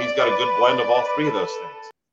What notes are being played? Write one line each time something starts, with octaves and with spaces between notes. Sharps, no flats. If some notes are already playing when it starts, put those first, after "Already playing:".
Already playing: D5
B4
D5
B4
A4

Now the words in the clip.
He's got a good blend of all three of those things.